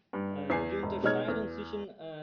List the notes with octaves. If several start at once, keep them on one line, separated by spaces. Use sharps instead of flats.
G2
E2 G#5 C7
E1
B2 G#3 D#4 C#5 F6 G#6
E2